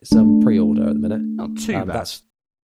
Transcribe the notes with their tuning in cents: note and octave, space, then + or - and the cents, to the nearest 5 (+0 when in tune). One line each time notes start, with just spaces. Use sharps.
A3 +0 D4 +0